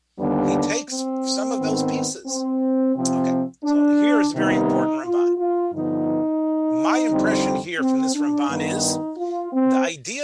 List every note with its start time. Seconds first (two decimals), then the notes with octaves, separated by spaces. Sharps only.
0.18 D#2 D3 G3 B3 D4
0.87 C4
1.57 G#2 D#3 B3
2.26 C4
2.95 C3 F3 C4
3.64 D4
4.33 C3 D#3 G3 B3 D#4
5.03 F4
5.37 F4
5.72 G2 D3 F3 B3 D#4
7.10 F2 D3 G3 C4
7.79 C4
8.14 D4
8.48 G2 D#3 G3 B3 D#4
9.17 F4
9.52 C4